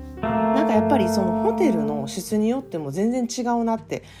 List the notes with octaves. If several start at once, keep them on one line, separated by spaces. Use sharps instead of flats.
A3 A#3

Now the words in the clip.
なんかやっぱりそのホテルの質によっても全然違うなって